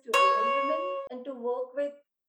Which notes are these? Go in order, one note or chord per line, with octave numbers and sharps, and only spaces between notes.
C#5